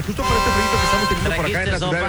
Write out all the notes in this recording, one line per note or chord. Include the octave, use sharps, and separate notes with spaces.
G3 C5